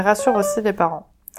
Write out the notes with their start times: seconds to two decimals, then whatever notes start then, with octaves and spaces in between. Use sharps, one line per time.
0.19 C#5
0.27 G5
0.35 D#5
0.43 D5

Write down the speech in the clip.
rassure aussi les parents.